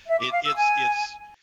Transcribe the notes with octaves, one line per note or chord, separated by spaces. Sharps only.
E5
D6
F5
E6
G#5